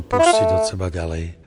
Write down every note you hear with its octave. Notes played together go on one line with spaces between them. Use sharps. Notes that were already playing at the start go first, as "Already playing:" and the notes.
B3
E4
F4
A3